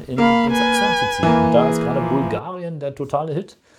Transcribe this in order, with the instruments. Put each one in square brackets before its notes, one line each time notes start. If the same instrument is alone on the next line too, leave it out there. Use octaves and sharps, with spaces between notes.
[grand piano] A#3 [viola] F5 B5
[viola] B4 G#5
[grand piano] E3 A#3
[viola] G#4
F3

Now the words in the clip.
in, ins Ausland zu ziehen. Und da ist gerade Bulgarien der totale Hit.